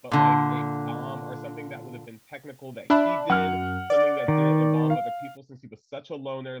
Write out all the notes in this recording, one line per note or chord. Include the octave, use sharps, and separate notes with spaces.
A#2 D3
D4 E5 B5 F#6
F#2 F#5 F6
D5
D#3
F5